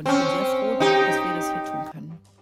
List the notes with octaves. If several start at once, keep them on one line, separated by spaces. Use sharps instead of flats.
C4 C#4
D#4 G4